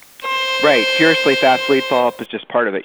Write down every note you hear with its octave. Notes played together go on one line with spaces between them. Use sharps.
C5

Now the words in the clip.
Right. Furiously fast lead follow up is just part of it.